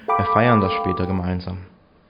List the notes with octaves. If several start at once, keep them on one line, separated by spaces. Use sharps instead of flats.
A4 F5 G5 B5 D6